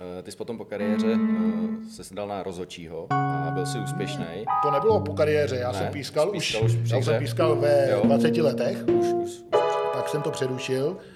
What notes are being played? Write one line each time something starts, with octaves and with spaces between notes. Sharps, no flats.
G#3 A3
C#3 F#5 C#6 F#6
G5 G#5 A#5 B5 D#6
G2
A#2
F4
A#3
F4
G#4 B4 D5 E5